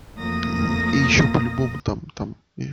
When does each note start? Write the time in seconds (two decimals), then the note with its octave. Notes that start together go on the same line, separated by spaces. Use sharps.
0.16 F2 A3 A#3 D#6 A#6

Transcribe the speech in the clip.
и еще по-любому там, там